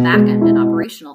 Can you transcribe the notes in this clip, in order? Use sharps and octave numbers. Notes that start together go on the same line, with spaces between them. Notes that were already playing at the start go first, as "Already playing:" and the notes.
Already playing: B2
G#3
E4